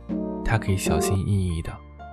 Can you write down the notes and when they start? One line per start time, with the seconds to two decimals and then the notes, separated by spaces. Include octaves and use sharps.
0.09 F#3 A3 D#4
0.86 F#3 G3 A3 F4 F#4